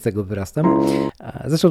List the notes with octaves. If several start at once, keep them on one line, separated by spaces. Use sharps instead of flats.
C#2 E4 A#5 C6